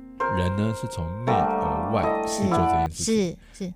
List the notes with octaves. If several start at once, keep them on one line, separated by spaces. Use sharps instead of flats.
A#4 C5
D3 G3 A3 A#3
E4 A4 D#5
E4 D5 F#5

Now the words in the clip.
人呢是从内而外去做这件事情，是是，是。